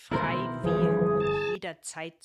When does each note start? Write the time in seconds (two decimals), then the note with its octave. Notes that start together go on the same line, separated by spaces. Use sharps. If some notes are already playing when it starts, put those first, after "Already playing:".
0.11 B2 D#3 B3 E4 A#4 C5
0.64 G1 F2 E3 F3 G3 G#4
1.20 A5